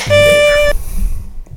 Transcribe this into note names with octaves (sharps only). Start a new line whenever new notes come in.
D5